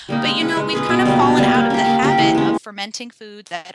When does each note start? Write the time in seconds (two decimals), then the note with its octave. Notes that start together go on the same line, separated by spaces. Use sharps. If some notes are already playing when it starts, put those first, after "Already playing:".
0.09 G3 A#3 D#4
0.24 G#3
0.40 C#4 G#4 B4
0.57 G#3
0.73 C#4 G#4 B4
0.89 B2
1.05 G3 A#3
1.22 B2
1.37 G3 A#3
1.54 A#3
1.70 C#4 G4
1.86 A#3
2.02 C#4 G4
2.19 E3
2.35 G#3 C#4